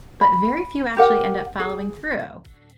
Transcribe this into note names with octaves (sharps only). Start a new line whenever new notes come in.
B5
G4 A#4 F#5
G#4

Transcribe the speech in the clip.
but very few actually end up following through.